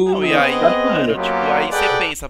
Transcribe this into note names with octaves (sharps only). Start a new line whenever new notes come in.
B3 C4 G#4 D#5
F#3 A#3 B3 C#4 F4 G4
G#4 A4 B4 D5 F#5 G5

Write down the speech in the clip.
Não, e aí, mano, tipo, aí você pensa,